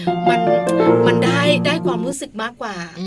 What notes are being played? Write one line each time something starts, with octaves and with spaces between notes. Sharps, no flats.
F3 F5
F3 F5
F3 D5
A2 C5
A4
A#2 A#4
F3
A#2
F3
F3
F3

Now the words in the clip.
มันมันได้ได้ความรู้สึกมากกว่า